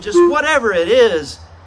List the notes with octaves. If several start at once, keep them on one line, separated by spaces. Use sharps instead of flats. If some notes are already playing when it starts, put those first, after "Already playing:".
F4